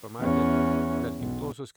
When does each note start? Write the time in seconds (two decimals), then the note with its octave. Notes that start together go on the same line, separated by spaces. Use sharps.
0.19 E2 C#4
1.18 B1